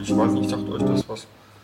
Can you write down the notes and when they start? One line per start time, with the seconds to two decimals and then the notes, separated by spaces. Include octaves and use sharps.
0.08 G#2 G3 C4 D#4
0.79 C3 G3 D4 G#4